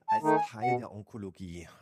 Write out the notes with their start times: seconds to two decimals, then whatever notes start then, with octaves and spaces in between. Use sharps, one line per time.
0.08 A5
0.21 D#3 A3 D#4
0.35 G#5
0.62 B2 F#5